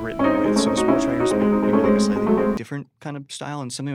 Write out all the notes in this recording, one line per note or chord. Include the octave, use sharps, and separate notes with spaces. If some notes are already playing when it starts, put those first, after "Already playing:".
Already playing: E4
C#4
C4 D#4
C4 D#4
G#3 C4
A3 C#4
C4 D#4
D#4 F#4
C#4 E4
D#4 F#4
G#3 C4
G#3
C4 D#4
G#3 C4
A3 C#4
G#3 C4
G#3
F#3 A3
G#3 C4